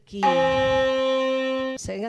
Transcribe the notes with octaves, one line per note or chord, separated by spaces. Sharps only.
C4 G#5